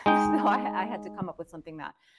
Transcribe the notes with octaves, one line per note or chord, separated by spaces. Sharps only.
G#3 D#4 G5